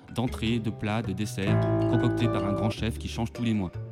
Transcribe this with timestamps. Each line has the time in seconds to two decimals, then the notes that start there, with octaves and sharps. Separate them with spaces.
1.47 A1
1.93 F#6
2.24 D5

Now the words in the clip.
d'entrées, de plats, de desserts, concoctés par un grand chef qui change tous les mois.